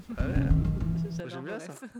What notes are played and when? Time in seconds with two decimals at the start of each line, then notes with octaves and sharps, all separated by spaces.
0.20 C3
0.35 C#3
0.50 D#3
0.65 D#3
0.80 E3